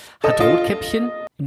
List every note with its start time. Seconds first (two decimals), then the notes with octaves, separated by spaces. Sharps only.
0.24 A4 D#5
0.40 F4 D#5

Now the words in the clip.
hat Rotkäppchen im